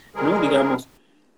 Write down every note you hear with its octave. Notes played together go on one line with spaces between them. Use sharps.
D#3 F3 G3 G#3 G#4 A#4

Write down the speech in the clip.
¿no? Digamos,